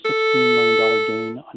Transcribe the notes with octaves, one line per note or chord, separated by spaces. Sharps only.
A4